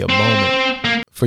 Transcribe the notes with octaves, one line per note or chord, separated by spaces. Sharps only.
C4
A#3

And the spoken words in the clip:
a moment for